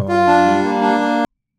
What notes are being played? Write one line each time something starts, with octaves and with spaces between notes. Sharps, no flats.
F4
D4
G3
A#3
D4
A#3